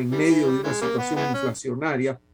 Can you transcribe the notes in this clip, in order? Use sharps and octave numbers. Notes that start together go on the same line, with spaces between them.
E3 G3
E3
G3
C#3 E3 G#3
C#3 G3 A#3
B3
E3 G#3 B3
C#4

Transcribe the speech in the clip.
en medio de una situación inflacionaria